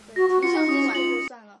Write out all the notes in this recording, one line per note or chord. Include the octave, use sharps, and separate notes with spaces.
F#4 A#6
F#4
F4 C#7
D#4
C#4 D#6
F4 F#7